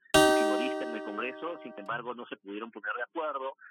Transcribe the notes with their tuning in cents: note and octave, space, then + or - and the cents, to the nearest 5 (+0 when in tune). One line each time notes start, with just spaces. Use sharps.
D#4 +0 G4 -25